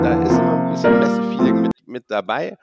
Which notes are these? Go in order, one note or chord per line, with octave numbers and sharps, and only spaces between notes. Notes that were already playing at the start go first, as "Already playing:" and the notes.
Already playing: E2 D3 F3 A#3
C3 F3 A#3
A#2 G3 A#3 A#4 D5
A2 F3 A3 C4